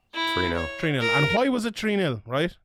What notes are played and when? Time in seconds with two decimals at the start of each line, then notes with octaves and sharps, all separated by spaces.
0.15 E4
0.56 C#5
1.01 A#4